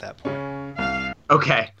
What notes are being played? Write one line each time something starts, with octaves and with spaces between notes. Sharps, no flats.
C#3 C#4
C2 F5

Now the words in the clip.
that point. Okay,